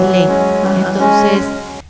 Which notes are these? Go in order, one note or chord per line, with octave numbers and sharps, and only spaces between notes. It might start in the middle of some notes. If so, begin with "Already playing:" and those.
Already playing: E3 F#3
G#3 C#4
E3
G#3 C#4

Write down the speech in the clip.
lee. Ajá. Entonces,